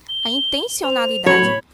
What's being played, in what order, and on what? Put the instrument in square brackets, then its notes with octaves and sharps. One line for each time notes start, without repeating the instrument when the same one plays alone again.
[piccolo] G7
[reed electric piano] C5 [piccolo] F7
[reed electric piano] F#3 C#4 A4 [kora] C#5 [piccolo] B5
[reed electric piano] A2